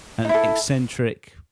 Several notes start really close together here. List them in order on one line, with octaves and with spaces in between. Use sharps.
D#4 E4 A4